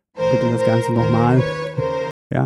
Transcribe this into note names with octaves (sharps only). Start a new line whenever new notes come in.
A#1 A2 E3 A#4 C5
A#4 C5
D#2 D#3 A#4 C5
B4 C#5
D#2 C#3 E3 A#4 C5